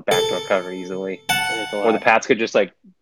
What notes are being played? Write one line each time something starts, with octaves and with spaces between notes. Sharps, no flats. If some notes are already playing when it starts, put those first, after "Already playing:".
A4
F#5 A5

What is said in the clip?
backdoor cover easily. That is a Or the. Pats could just like